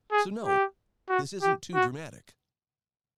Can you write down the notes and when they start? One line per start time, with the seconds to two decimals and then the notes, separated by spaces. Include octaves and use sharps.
0.12 G#4
0.44 G4
1.09 F#4
1.42 G4
1.75 F#4